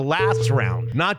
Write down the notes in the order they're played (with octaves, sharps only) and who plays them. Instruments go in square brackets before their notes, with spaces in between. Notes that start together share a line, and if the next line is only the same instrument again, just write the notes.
[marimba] A#2 A4
A#2
A#2